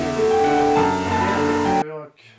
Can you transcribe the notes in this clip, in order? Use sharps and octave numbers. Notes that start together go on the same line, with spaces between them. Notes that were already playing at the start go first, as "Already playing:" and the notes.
Already playing: E2 E5
A3
G5
D3 F#5
G5
F#2 A5
F#1
A5
B5
D3
F#3 G5